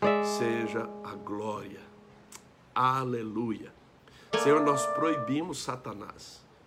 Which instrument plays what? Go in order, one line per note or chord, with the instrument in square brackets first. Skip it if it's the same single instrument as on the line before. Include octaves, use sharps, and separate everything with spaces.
[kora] G#3 D5 E5
[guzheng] A3 A#3 G#5 [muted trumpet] D5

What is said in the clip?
seja a glória. Aleluia. Senhor, nós proibimos Satanás